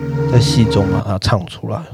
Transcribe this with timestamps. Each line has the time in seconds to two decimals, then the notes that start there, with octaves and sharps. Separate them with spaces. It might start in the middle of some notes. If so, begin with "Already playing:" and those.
Already playing: D#2 C#3 A#4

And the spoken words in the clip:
在戏中把它唱出来。